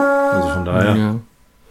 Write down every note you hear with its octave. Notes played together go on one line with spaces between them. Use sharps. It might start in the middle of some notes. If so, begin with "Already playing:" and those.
Already playing: C#4